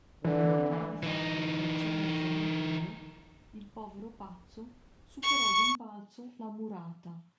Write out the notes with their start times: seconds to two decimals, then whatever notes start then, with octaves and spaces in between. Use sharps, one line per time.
0.25 D3 E3
1.03 E3 D#4
5.23 C#6